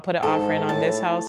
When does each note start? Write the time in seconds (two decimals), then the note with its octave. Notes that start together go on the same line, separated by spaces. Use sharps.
0.23 G#2 A4
0.69 A2 A5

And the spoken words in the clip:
put an offer in on this house.